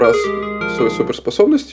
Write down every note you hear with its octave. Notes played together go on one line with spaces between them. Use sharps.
A#4
G#4
G#3 G4
G#3 G#4
F3 A#4
D#3 G#4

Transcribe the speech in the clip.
раз свою суперспособность,